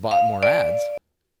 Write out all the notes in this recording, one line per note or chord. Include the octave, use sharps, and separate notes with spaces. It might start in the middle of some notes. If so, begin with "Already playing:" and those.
F5
D5